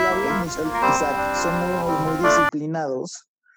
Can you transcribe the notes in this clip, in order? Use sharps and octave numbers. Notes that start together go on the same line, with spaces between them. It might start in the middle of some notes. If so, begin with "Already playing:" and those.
Already playing: E4 E5
A#3
F4
F4
A#3
A#4
G3 C4 C5
G3
D4
F4
G3
G3
C4
F4
A3 D4 D5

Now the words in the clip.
lo hablamos, el- Isaac, somos muy disciplinados.